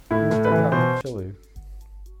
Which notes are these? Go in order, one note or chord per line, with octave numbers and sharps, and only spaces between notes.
A2 E4
A2
B4
E3
B2 C5